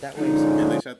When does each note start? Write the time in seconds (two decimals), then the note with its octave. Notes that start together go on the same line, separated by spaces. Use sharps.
0.17 D3 F3 G#3 C#4 D#4